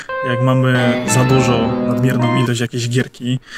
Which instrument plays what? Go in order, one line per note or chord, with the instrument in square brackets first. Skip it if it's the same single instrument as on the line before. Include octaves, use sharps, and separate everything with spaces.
[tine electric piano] C5
[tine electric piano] B2 [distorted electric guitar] D#5 G5
[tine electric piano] B1 A5 E6 [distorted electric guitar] G#3
[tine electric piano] D#2 C4 E6
B2
D#4 F4 C6